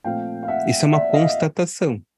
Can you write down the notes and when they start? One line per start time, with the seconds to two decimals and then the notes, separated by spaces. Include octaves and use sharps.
0.04 A#2 F3 A3 C4 F5 G5
0.43 F5
0.48 E5 F#5
0.92 D5 E5
1.14 D#5 F5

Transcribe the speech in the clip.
Isso é uma constatação.